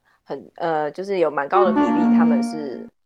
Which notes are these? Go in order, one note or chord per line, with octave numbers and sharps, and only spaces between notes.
F#4
A3
D4
A#3
A#3